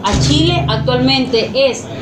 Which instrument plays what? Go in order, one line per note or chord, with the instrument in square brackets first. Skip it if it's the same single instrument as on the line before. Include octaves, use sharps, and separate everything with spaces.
[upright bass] D#2 C3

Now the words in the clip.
a Chile, actualmente es